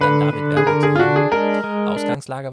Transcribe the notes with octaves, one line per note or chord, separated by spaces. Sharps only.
D3 B4
D3
G#4
D3 A#4
G#4
F4
D4 F#4
G#4
G#3 A#4
G#3
D4